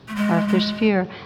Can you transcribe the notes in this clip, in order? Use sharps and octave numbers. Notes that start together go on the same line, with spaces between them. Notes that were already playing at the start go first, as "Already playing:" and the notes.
A3
G#3
G#3